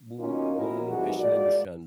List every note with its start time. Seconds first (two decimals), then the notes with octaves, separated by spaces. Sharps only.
0.18 B2 D#3 A#3 C#4 D#4 F4
0.56 B2 F3 E4 A#4
0.87 F2 E3 G3 D#4 F#4 G#4
1.18 A#2 G#3 F#4 D5